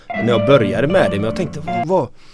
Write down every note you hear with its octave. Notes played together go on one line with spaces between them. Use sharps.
F5
A2 G3 A#3 E5
D5
A#2 F3 A#3
G2 F3 A3 D5
F2 D3 A3
A#2 F5